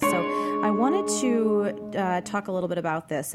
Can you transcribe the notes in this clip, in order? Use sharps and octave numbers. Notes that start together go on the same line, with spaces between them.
G#3 D4 C#5 C6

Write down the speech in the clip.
So I wanted to uh, talk a little bit about this.